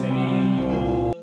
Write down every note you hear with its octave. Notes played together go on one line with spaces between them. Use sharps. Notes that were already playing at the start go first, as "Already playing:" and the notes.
Already playing: C3 G3 C4
G3
G3
G3
C2
A#2
A#2